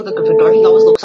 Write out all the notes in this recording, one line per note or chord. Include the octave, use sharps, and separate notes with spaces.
C#3 E3 A3 A4